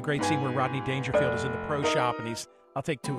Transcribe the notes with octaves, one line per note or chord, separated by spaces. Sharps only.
G#2 B4 G#5
F1 A4 D5
D#4 A#4 D#5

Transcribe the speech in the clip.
great scene where Rodney Dangerfield is in the pro shop and he's, I'll take two